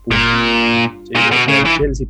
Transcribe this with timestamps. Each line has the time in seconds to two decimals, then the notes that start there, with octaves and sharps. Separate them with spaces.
0.11 A#2
1.15 A#2
1.31 B2
1.48 C#3
1.65 E3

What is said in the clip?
puntos. ¿sí? O sea, el Chelsea